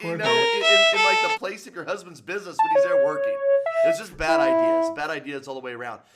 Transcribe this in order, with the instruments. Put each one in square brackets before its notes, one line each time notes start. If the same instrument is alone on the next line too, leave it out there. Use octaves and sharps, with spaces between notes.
[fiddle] A#4
E5
A4
[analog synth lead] A5
C#5
E5
[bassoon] E4